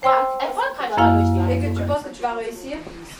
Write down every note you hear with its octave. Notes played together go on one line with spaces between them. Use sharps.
C5 G5 C6 E6
F#2 A#3 E4 F5 G#5 F6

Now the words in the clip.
Ja, erfolgreich dadurch Et sein. que tu penses que tu vas réussir.